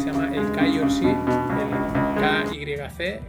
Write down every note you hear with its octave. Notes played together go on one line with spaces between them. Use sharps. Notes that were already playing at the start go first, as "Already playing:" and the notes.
Already playing: C#3
C#3
G#3
C#3
C#3
B2
B2
C#2
C#2
C#2
G#3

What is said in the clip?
se llama el KYC, el KYC,